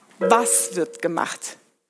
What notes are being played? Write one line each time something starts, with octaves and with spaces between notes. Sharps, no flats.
F4 A#4 B4 C#5 D5